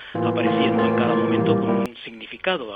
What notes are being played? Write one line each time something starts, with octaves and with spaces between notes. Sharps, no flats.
A2 E3 A#3 F4
A2 E3 A#3 F4
A2 E3 A#3 F4
A2 E3 A#3 F4
A#2 G3 A#3 E4 G4
A#2 G3 A#3 E4 G4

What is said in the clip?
apareciendo en cada momento con un significado.